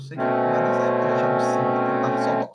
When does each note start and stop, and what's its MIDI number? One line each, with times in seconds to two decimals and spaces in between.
0.18 2.41 47
0.18 2.41 57
0.18 2.41 60
0.18 2.41 61